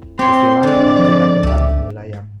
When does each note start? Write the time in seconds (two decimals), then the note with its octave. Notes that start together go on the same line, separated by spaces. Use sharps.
0.19 C4 G4 C#5 C6
0.63 D3 G#3 D5
0.99 F3
1.43 C#2 A3 G4